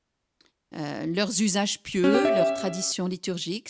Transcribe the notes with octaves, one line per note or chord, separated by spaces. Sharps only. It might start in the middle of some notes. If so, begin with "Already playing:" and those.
C#4
G4
E5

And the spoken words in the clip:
euh, leurs usages pieux, leurs traditions liturgiques.